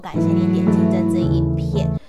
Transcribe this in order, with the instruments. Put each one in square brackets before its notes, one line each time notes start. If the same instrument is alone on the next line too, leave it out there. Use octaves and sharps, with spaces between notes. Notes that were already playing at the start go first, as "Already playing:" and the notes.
[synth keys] G#2 E3 A3 E4 [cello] F#3
[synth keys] G#2 E3 A3 E4
D#2 C#3 E3 A3
D#2 C#3 E3 A3